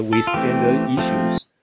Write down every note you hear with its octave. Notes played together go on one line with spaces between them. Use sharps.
A4
F4
E3 A3 C4 G4
F3 A3 C4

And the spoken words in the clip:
with gender issues.